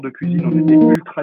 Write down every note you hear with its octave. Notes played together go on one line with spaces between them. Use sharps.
F3
E3
D#4
D#4
A#3